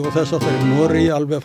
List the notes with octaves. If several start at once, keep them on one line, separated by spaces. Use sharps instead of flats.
E2 C#3 C5
B1 A3 B3 D#4 G4 C#5
G#3 B5 F6 B6
F2 E4 G#4 A#4